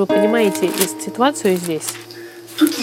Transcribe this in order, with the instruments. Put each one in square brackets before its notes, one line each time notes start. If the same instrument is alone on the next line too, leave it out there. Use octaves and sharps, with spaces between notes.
[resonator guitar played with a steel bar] D#4 G#4